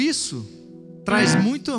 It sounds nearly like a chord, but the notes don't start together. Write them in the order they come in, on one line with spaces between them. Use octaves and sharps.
A#3 B3 B2 D#3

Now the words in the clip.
isso traz muito,